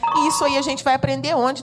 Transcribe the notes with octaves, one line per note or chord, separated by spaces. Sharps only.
A#5 B5 C#6 D#6